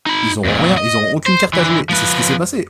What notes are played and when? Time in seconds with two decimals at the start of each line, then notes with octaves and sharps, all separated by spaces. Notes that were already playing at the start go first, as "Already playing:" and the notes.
0.06 D#4 B5
0.45 F2 A#2
0.77 D#5
1.26 C5
1.53 D3 E3
1.89 F3 B4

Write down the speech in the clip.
Ils auront Ouais, ouais. rien. Ils auront aucune carte à jouer. Et c'est ce qui s'est passé.